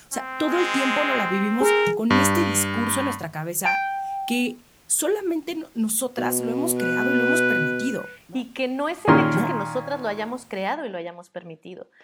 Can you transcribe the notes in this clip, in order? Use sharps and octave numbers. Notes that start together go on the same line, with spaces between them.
C4
G#3
G#4 A#4
G2
G5
B2
B4
A#2 D#3 C#4 A#4 C6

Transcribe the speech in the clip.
O sea, todo el tiempo nos la vivimos con este discurso en nuestra cabeza que solamente nosotras lo hemos creado y lo hemos permitido. Y que no es el hecho que nosotras lo hayamos creado y lo hayamos permitido.